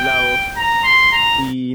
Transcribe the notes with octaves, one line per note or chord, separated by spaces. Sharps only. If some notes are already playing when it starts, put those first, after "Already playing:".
Already playing: G5
A#5
C6
A#5